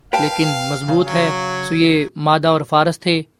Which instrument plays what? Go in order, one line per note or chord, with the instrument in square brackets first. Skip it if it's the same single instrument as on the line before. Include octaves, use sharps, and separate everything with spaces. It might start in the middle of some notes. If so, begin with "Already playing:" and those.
[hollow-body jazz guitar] B4 G5 A5 [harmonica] F5
[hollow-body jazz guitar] C#3
[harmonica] F#3